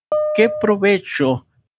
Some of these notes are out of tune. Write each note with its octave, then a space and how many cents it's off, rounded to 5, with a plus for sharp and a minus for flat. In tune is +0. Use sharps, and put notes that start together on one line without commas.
D#5 -45